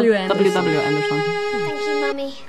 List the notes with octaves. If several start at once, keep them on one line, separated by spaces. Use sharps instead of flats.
G#4
G#4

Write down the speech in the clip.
W. Anderson. WW Anderson. Thank you, Mummy.